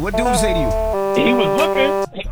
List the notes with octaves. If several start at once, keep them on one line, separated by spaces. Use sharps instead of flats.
A3
B3
A3
G3
G3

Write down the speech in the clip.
What dude say to you? He was looking.